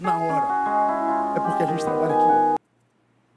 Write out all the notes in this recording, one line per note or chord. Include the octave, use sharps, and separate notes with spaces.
G#4
C#4
F#4
G#3
E4
F4
G4
D#3
B3
G#5
F#5